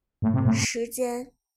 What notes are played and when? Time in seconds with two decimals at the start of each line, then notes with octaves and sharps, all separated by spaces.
0.22 A2
0.34 C3
0.45 A2